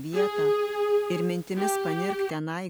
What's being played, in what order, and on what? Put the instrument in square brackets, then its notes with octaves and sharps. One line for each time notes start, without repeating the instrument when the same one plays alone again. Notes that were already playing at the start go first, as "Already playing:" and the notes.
[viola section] G#4
G4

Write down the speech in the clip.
vietą ir mintimis panirk tenai